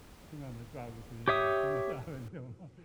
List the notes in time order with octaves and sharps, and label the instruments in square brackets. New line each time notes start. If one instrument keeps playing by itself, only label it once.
[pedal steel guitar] G4 C#5 E5 D#6